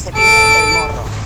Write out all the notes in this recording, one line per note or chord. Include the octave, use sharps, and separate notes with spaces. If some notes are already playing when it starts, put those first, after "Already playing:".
A4 D7